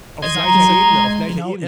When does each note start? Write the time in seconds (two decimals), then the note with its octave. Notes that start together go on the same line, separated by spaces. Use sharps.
0.22 D#5 C6 G#6
0.45 F#3 A#5
0.84 G#3